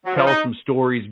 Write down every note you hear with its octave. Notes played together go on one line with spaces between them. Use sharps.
F#3
F3
D#4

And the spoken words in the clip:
tell some stories,